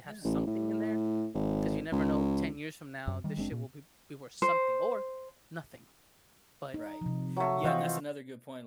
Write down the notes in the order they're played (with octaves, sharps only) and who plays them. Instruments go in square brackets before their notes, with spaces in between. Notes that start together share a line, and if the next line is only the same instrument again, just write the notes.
[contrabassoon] A1
A2
G#1
C#2
[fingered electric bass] F#2
D#3 G3
F#1 G#3 C4 D4
A#2
[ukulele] C5
[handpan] D#4
C3 F3
[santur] F#3 A3
[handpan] E3 D#5 [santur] C4 F4 F#5